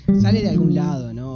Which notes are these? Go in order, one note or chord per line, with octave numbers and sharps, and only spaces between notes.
G3
A2
G#3
G#3
F3